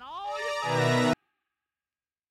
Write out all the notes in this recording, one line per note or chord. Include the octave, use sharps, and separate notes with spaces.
D5 A#5
B2 D#3 B4 E5 A#5 A#6